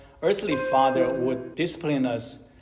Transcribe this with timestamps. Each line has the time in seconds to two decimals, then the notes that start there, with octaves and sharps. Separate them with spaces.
0.48 C5 C6 D#7
0.95 E3